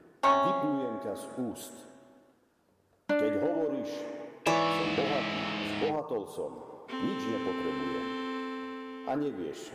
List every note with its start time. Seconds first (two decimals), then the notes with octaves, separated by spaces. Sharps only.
0.23 C3 C#4 C#6
3.09 D4
4.46 G#2 E3 C#5 D5 E5
6.89 C4 A4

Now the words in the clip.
vypľujem ťa z úst. Keď hovoríš, som bohatý, zbohatol som, nič nepotrebujem. A nevieš,